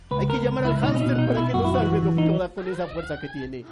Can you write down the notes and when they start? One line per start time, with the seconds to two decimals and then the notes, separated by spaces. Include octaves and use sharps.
0.11 C#2 B4
0.30 A#4
0.36 C#2
0.59 C#2
0.65 E4
0.83 B2 D#4
0.96 C#4
1.00 D#4
1.06 B2
1.18 D#4
1.30 B2
1.37 E4
1.54 F#2 F#4
1.65 E4
1.74 E3 F#4
2.03 E3
2.18 D#4